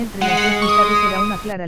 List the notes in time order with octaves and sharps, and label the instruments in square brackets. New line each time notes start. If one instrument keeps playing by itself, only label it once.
[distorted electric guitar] G#3 [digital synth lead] F#5
[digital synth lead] F#5
C#6
D#6